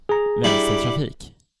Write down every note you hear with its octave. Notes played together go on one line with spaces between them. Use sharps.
G#4 A#5
G3 D4 E4